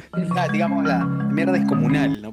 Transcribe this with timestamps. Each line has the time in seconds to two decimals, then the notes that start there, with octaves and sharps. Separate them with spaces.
0.14 F3
0.31 C#3
0.49 G#3
0.67 C#4
0.85 F3
1.01 C#3
1.20 G#3
1.38 C#4
1.54 G#3
1.73 D#3
1.89 C#4